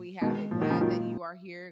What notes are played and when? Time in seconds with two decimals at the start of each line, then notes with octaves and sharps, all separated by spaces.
0.21 B2 D#3 G#3
0.51 A#2 F3
0.62 D#3
0.70 C#3 F3
0.81 D#3 F#3 F4